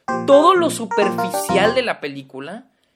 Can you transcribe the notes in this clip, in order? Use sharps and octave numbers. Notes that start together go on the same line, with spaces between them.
A#2 F3 G4 C5
G4 C5
A#2 F3
A#4
A#2 F3 G4 C5
F4 A#4
D4 G4
F2 C3 F3 F4 A#4
G4 C5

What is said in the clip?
todo lo superficial de la película